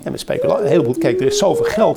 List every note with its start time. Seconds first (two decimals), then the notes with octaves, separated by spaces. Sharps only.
0.36 B4
0.42 C#5
0.59 G#4
0.68 A#4
0.96 E4
1.12 F#4
1.22 G#4
1.49 A#4
1.72 D#5
1.77 E5